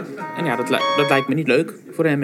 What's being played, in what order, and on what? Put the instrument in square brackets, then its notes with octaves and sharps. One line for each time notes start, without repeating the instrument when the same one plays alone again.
[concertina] D#4
[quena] C#5 [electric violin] C#6